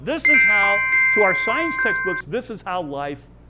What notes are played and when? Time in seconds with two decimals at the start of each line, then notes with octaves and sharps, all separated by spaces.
0.25 C7
0.34 G6 D7
0.63 C6
0.92 G6 C7
1.21 C6
1.49 C6
1.79 G6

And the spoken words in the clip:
This is how, to our science textbooks, this is how life